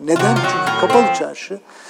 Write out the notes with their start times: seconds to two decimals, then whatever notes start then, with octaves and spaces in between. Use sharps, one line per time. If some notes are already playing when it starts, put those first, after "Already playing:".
0.16 F4
0.19 C3 F#4
0.36 F4
0.43 D#3 F#3 F#4
0.66 A2 A#4
0.90 F3 C4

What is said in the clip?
Neden? Çünkü kapalı çarşı